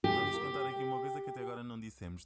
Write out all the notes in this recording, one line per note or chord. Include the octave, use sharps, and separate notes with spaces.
G4